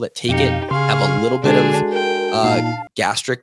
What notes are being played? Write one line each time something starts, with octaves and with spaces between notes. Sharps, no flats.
F2 B2 D#4 G4 F5 C#7
C#3 G#4 F5 C6 C#6 F6
D3 G#3 D4 F#4 G#4 A4
A#4 G5
A#2 D#4 F5 A5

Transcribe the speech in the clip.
that take it have a little bit of uh, gastric